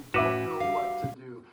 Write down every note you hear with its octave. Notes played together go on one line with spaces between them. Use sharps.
A2 C#4 F#4 B4 E5 D6 E7
G3 F5